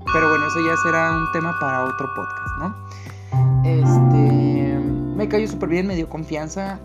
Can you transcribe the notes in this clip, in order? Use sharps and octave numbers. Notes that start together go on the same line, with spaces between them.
C#6 D6 F#6
C3
A#3 D4 F4 G4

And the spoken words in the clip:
Pero bueno, eso ya será un tema para otro podcast, ¿no? Este, me cayó súper bien, me dio confianza.